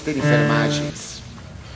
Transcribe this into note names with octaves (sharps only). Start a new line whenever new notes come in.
D3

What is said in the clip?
ter enfermagens.